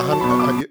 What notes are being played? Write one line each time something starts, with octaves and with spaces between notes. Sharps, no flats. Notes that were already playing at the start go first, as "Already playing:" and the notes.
Already playing: F#3 C#6
A5
B2 B5
C#6
D6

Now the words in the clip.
han, han,